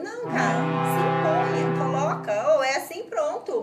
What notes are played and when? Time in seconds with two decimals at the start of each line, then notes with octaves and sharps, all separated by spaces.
0.25 C3 E3